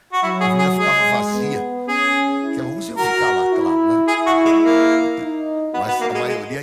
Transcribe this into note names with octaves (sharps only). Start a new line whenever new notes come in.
F#4
F#3 E4
G#4
G#4
G#3 G#4
B3
C#4 G#4
E4
F#4 A#4
E4
E4 G#4
F#4
G#3
A#3
D#4
B3 F#4
B3
A#3
G#3
G#3